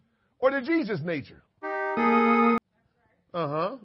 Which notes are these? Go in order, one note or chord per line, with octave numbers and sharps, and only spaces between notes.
D#4 G4
A#3 G#4 A4 D#6